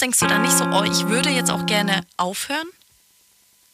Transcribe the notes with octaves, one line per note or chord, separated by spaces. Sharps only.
F3 C#4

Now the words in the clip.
Denkst du dann nicht so, oh, ich würde jetzt auch gerne aufhören?